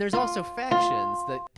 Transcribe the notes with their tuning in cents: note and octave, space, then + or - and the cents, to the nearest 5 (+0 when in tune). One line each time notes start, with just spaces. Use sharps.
F4 +5
F4 +10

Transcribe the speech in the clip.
there's also factions that